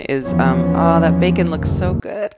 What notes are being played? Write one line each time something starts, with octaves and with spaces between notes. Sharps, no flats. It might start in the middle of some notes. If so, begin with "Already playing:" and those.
E2 E3 F3 B3 C#4
F#1 D#2 A2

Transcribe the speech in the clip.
Is um oh that bacon looks so good.